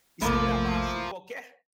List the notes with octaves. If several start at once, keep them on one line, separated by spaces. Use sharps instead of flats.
A#1 E2 C3 F3 A3 A#3 E4